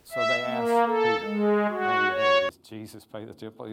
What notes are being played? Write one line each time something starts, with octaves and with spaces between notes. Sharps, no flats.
E5
A#3
A4
G#3
F#4
C#5